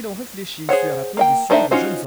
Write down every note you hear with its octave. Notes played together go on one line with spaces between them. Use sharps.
G#4 C5 C#5 F#5
A#3 D#5 G5
D#3 D4 D#4 C5 E5
C#4 D#4 F4 F#4 C5